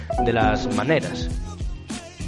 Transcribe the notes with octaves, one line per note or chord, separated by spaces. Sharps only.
E5
B3 F#4 F#5
C3
B3
E3
B3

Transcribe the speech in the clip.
de las maneras.